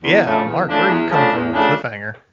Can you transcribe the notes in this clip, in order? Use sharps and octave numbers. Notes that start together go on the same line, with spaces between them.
E2
C#3 F3 A3 D4
E2
C#3 F3 A3 D4
E2
C#3 F3 A3 D4
E2
C#3 F3 A3 D4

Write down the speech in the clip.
Yeah. Mark, where are you coming from with Cliffhanger?